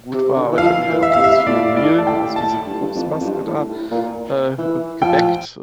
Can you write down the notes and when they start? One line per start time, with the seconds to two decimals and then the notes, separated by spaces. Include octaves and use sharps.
0.14 C3
0.36 D3
0.51 E3
0.58 F3 F5
0.88 E3
1.03 E5
1.13 C3 F5
1.24 E5
1.47 A2 D5
1.77 A2 D5
1.98 A5
2.07 A2 G5
2.36 A2 A5
2.66 G2
2.74 A2
2.81 G2
2.95 F2
3.20 F2
3.25 G2
3.47 A2
3.69 A2
3.91 A#2
4.58 E3
5.02 F3 G5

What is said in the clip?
gut war, aber ich habe mir ja auch dieses Feel Real, also diese Geruchsmaske da äh, gebackt ja.